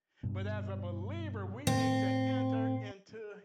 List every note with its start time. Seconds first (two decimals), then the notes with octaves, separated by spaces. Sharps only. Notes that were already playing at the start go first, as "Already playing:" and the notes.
0.23 G2 B2
1.67 A2 A3 C4